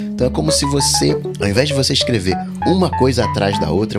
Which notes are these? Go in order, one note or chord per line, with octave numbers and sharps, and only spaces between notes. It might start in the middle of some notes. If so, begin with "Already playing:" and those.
Already playing: G#3
D2
D2 C#5
B5
D3 A5
G#5
F#3 A4
F#4
F2 G#4
B4
F2 C#5
D3 D5
F#3 F#5
F2 G#5
F2 A5
D3 B5
G#3 A5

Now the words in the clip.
Então é como se você, ao invés de você escrever uma coisa atrás da outra,